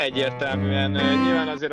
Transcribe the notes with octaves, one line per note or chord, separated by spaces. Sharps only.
B2
G2
C4